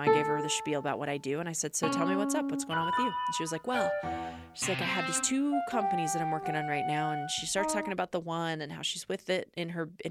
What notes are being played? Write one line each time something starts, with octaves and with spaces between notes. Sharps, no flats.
A4
C#4
B5 F6 F#6 F#7
D#6 A6
D5 G5 F6 D7
E2 F#5
C3
C4
F5
G4
F#5
D#4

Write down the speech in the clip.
I gave her the spiel about what I do. And I said, So tell me what's up. What's going on with you? And she was like, Well, she's like, I have these two companies that I'm working on right now. And she starts talking about the one and how she's with it in her in